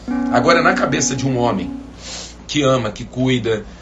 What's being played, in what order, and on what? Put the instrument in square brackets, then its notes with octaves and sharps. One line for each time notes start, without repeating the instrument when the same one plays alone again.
[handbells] B3 C#4